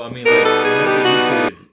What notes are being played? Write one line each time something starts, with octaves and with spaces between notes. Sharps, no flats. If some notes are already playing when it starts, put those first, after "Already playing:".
B2 G3 B3 D#4 A#4
A4
G#4
G4
F#4
F4